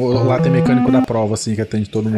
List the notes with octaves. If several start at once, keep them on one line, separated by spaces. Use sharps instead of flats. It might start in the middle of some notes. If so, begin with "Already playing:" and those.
A#2
E3
B3
C4